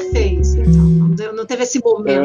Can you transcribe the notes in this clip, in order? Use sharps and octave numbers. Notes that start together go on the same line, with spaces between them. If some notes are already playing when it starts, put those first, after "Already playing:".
Already playing: F#4
C#2
C#2
E3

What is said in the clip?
fez? Então, não deu, não teve esse momento.